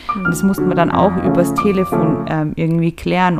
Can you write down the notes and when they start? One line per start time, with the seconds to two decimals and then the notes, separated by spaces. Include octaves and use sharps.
0.09 D6
0.25 D2 F6
0.58 D3 F#3
0.92 F2
1.25 C#3 F3 A3 C#4
1.58 F2 D6
1.92 C#3 F3 A3 C#4